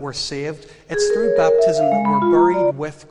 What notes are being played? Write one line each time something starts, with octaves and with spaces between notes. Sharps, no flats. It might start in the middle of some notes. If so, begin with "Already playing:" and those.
G#4
A#4
C#5
A#4
E5
F5
G#3
B5
F4
A#5
D5